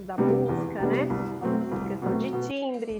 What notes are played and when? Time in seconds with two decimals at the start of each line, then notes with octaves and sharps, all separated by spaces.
0.18 C3 G3 B3 D4
0.49 E2
0.80 C3 G3 B3 D4
1.10 C2
1.41 B2 F#3 A3 C4
1.72 C2
2.02 B2 F#3 A3 C4
2.33 B2